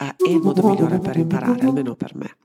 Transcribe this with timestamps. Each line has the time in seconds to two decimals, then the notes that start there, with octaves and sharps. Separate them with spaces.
0.20 F#4
0.32 E4
0.43 G3
0.55 F#3
0.62 A3
0.68 G3
0.79 E3
0.90 F#3
1.02 G3
1.15 E3
1.30 G3
1.45 B3
1.62 C4